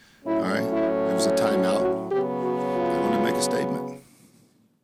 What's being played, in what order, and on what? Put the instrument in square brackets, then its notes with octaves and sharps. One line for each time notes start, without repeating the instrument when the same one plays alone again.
[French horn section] A2 F#3 A3 C#4 E4
E4
E4
F#4
F#4
C#3 F#3 B3 G4
F#4
F4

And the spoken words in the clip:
All right, it was a timeout. I wanted to make a statement.